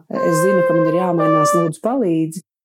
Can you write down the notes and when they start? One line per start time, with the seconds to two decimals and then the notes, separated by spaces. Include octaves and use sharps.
0.17 C5
1.20 D5